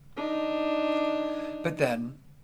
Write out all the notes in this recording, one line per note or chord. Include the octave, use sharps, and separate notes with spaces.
D4 D#4